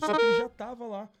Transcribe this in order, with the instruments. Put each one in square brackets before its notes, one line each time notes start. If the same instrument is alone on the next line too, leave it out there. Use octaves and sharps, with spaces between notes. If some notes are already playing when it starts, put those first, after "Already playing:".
[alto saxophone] D#4
G#3
D#4
A#4